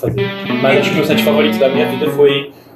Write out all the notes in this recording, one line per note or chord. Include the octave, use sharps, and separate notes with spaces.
G3
G3
B2 A3
A3
G3
A2 F#3
B2
C#3
C#3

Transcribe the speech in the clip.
fazer. Mas É. acho que o meu set favorito da minha vida foi